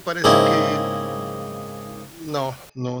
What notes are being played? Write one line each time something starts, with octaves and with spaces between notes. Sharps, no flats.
G#2 C#3 A#3 C4 D#4 E4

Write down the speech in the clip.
parece que no, no,